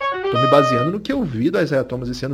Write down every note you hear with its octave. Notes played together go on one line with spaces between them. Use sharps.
C#5
F#4
G4
D#5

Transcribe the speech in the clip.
Estou me baseando no que eu vi do Isaiah Thomas esse ano.